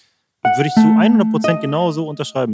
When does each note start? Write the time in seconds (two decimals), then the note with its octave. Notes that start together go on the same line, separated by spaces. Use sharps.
0.45 F#5
0.77 A3
1.44 D#5